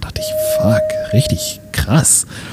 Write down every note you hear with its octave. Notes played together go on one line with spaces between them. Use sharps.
D#5